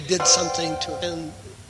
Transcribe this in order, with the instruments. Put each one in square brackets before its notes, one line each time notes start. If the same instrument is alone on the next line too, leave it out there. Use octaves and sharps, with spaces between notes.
[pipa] F4 [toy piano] B4 C6 [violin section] C5 G5 [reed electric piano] D5 F#5